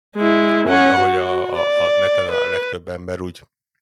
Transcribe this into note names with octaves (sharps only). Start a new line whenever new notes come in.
G#3 E4
C#4 F#5
F#4
D5
B4